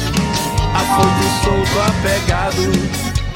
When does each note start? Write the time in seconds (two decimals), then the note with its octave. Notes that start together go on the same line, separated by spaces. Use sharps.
0.14 D#3 G#3 F5 A#5
0.89 A1 F2 G#2 G5 B5 D6
1.32 C#2 A2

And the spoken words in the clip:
afoito solto apegado,